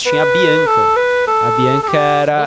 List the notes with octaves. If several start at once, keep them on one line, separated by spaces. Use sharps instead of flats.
B4
A4
B4
A4
A4
G4